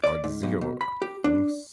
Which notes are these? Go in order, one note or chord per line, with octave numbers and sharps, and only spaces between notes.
D5
G#2
B1
B2
B5
G4
D4